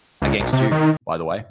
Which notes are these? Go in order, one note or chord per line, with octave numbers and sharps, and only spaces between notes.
C#2
B1
C3
D#3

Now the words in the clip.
against you, by the way.